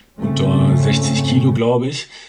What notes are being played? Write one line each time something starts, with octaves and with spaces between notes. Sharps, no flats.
F2 G#2 C#3 A3 C4 C#4